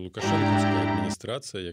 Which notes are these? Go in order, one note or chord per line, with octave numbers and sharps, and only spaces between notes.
G#2 D4 E4 G4 A#5